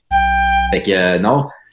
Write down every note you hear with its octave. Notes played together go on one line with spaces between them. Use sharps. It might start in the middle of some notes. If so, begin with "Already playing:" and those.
B1 G5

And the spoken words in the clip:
Fait que euh, non.